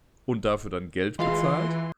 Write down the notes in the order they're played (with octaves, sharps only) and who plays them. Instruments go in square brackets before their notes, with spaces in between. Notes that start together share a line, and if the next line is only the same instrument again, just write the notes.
[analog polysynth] E3 [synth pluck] G#3 F4 F5 [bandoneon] C6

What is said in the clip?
und dafür dann Geld bezahlt.